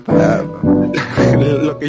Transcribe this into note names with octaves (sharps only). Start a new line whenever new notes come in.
A1 G2 D3 B4
G1 G2 F#3 B3 D4
C#2 B2 F#3 C#5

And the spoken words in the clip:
parado. Lo que